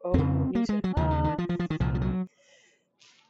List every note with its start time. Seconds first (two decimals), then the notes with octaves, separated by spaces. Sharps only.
0.14 F2 C#3 C4
0.55 A#3
0.69 G#3
0.84 F#3
0.97 D#2 C#3 F3
1.11 D#3
1.24 D#3
1.38 F3
1.49 F3
1.59 F3
1.70 D#3
1.80 C2 A#2 F3
1.95 F3
2.01 F#3